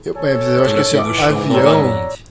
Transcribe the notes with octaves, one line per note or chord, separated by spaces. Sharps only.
A4 C#5 G#5
E3 D6
B3 C#5 D5 A#5 E6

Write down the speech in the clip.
Eu, mas eu acho que assim, ó, avião, novamente.